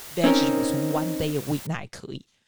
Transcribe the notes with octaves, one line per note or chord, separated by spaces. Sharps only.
C4 C#4 D#4 A#4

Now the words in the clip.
vegetables one day a week，那还可以。